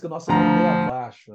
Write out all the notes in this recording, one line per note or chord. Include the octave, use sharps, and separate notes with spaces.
D2 F3 A#5